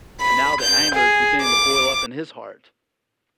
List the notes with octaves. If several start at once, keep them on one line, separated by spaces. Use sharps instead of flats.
B5
G6
G#4
D6